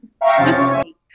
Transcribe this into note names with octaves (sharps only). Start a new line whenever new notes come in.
E5 F5 G5 A#5 C#6
F2 C3 C#4 F4 A6
C#5
E5 G#5